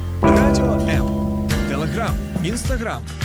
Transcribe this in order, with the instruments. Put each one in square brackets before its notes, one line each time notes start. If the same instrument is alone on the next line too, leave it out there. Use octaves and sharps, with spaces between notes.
[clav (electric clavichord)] C#2 E4 G4 B4